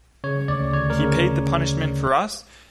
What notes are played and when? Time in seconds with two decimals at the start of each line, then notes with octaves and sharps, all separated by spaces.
0.24 C#3 C#5
0.48 D2 D5
0.73 D2 C#5
0.90 A#4
0.99 C#3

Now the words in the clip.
He paid the punishment for us